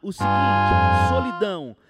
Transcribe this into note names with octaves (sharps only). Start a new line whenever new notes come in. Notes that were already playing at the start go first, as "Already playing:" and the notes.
G2 F4 G#5
F2